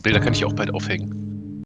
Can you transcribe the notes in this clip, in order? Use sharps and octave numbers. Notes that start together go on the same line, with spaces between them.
G#2 D3 G#3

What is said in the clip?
Bilder kann ich auch bald aufhängen.